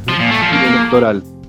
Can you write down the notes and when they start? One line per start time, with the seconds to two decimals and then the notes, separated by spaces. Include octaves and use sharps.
0.09 F3
0.20 A#2
0.31 A3
0.42 F3
0.53 A#3